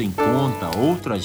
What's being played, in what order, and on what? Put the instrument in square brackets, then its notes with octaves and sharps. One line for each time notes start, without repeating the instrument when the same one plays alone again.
[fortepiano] D4 A4